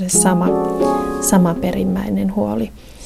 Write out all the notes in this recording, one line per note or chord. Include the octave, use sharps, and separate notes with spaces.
F3 G#3 F4 G#4
C4 C#4 F#4 A4 C5 D5
B3 C#4 F4 G#4 C#5
C4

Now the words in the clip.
se sama, sama perimmäinen huoli.